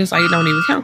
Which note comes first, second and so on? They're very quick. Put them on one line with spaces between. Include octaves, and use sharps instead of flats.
D6 F6 F#6 D#6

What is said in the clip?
it's like it don't even count